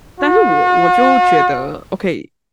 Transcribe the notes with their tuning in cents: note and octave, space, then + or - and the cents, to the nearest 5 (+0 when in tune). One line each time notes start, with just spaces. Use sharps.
F#4 -45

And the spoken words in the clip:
但是我我就觉得，OK，